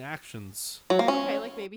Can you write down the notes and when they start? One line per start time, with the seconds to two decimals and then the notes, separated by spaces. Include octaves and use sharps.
0.90 F#3
0.99 A#3
1.08 C#4